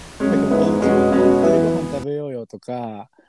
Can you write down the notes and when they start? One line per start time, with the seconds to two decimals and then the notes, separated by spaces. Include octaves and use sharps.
0.20 F#2 G#3 C#4
0.51 G#2 B3 E4
0.82 B2 G#3 C#4
1.12 B2 C#4 F#4
1.43 E3 B3 E4